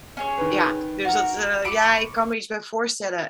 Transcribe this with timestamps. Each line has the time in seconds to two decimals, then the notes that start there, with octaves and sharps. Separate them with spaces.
0.17 C#4 G#4 C#5
0.38 D#3 B4
1.05 F#4 A#4
1.65 B5 C#6 D6 D7